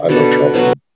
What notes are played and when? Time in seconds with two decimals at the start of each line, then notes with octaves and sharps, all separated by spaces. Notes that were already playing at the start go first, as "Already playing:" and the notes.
Already playing: D3
0.09 B2 B3 D4 A4
0.54 B2 F#3 B3 F#4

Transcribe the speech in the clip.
I love Charleston.